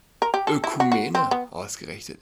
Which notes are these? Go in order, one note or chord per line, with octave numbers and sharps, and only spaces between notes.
A#4
G4
A4
E4
F#4
F#4
C4
B3